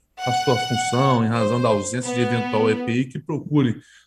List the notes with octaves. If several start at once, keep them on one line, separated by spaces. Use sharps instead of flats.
F#5
C5
B3